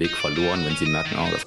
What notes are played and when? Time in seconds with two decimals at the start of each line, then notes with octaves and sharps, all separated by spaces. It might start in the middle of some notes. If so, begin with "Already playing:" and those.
0.05 D#4
0.20 D5
0.36 G3
0.56 F#4
0.70 C#4
0.86 D#5
1.05 D#3
1.25 D#4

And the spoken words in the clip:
Weg verloren, wenn sie merken, oh, das